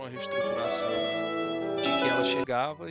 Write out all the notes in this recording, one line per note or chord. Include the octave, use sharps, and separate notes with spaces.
G3 C#5
C#5
E2 D5
D5
B3 E5
D5
A2 E5
E3
E2
G3
D5
C#4 E5
B4
B2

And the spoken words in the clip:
uma reestruturação de que ela chegava